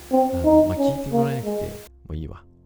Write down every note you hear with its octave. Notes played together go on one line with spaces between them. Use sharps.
C4
D#4
C#4
A#3
G#3